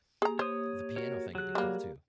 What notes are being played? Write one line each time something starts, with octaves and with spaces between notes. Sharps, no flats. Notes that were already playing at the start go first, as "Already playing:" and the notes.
A#3 G4 G#4 A#5
C5 C#5 D#6
F#4 A#4 C#5
F#3 G4 G#4 F#6
G3 A#3